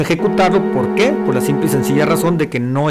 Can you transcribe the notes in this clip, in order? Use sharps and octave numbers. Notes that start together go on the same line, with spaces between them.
G#3 A3 F#4 A#4